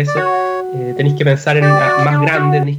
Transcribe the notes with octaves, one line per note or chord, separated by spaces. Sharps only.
D5
F#4 C#5
G4 D5
F#4
D4
F#4